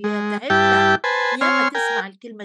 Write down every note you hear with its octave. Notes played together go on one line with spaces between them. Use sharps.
G#3
G2 E4 G4 G5 A5
B4 C5 G#5 A5
C4 C#5 G#5 C6 F6
A#4 G5 G#5